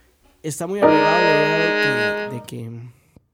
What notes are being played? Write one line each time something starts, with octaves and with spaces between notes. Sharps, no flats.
G#3 D#4 A#4 D5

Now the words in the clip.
está muy arraigado la idea de que, de que,